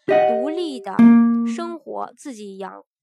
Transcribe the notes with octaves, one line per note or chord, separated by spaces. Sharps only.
G4 D#5 F#5
A#3